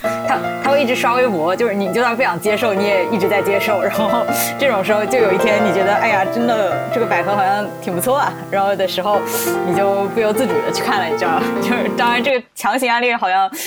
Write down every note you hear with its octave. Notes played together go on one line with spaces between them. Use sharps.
A#2 E5
E5
F3
F5
A#2
F3
A#2
F3
A#2 E5
F3
A2 E5
D5
F3 A#4
A#4
A2
A4
F3 A#4
E5
A#2 F5
E5
F3 D5
E5
A#2 F5
F3
A#2 E5
G4
F3 A4
A#4
C5
A#2 D5
F5
E5
F3 F5
E5
C3 D5
E4
F3 D5
E5
C3 F5
E5
F3
C5
C3 C5
E3
C3
E3
A2
F3
A2 A#4
A#4
F3 F4
G4
A#2 G4
F3
A#2 A4
A#4
A4
F3
G4
A#2 A#4
A4
F3 C4
A#3
A#2 G3
F3